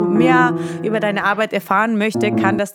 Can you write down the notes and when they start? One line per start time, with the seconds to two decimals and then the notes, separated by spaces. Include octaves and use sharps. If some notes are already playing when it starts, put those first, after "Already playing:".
Already playing: F3
0.15 E3
2.14 A#2
2.32 A2